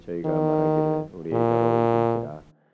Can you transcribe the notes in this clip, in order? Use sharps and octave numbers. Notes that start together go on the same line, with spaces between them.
D#3
A#2